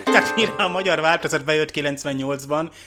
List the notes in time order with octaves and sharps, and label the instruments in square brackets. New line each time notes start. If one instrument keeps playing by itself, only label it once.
[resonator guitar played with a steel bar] C4 D4 G#4 A4 C5